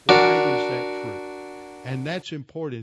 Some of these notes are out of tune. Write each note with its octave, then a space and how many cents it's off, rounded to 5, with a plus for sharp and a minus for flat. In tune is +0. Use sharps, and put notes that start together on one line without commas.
D4 +0 F#4 +0 A#4 +5